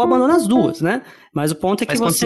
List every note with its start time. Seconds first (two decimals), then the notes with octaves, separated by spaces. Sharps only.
0.03 F4
0.30 E4
0.56 E4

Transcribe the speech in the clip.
abandona as duas, né? Mas o ponto é que Mas você...